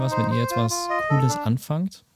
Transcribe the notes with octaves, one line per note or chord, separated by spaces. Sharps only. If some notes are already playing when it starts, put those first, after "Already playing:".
Already playing: D#4
C5
C5
F4
F4
D#5
A4
D4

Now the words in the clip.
was, wenn ihr jetzt was Cooles anfangt